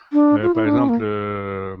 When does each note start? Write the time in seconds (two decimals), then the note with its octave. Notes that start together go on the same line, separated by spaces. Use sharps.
0.13 D4
0.43 F4
0.55 E4
0.65 D4
0.77 C#4
0.89 A#3